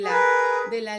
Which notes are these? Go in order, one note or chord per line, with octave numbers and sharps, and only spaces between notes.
G#4 A#4 B4